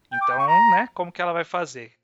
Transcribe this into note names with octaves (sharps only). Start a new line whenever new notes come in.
G5
D6
G5
C#6
A#5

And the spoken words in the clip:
Então, né, como que ela vai fazer?